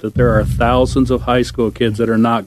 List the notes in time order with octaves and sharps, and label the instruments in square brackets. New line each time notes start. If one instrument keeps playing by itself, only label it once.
[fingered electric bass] E1 A#1 C3 G3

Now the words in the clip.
that there are thousands of high school kids that are not